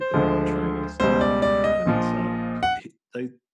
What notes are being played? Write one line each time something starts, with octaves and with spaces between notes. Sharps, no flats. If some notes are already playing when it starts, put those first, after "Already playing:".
Already playing: C5
D2 D3 F3 G#3
C#2 B2 G3 C5
D5
D5
D#5
A#1 A#2 F3
F#5